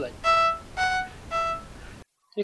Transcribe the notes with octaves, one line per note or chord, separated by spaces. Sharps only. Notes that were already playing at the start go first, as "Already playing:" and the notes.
E5
F#5
E5